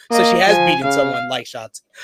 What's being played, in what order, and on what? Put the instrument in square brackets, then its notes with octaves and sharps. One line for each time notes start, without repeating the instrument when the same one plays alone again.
[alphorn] A#3 [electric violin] D#5
[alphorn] F3 [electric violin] G#5
[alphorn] C#3 [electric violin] F5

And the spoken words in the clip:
So she has beaten someone like Shotzi.